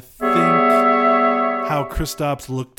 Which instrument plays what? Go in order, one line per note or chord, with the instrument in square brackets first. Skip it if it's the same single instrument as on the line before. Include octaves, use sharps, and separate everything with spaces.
[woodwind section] G3 B3 G#4 C#5 E5